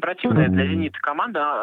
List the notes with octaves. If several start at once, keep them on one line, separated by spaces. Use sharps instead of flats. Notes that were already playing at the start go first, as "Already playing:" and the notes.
B3
A2
D#3
G2
F#2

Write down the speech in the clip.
противная для «Зенита» команда,